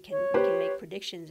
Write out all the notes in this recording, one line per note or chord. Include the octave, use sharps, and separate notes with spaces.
C#5
G4 B4 C5